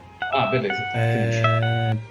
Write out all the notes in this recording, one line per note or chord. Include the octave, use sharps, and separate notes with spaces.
F#5
E5
F#5
E5
F#5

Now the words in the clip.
Ah, beleza. É.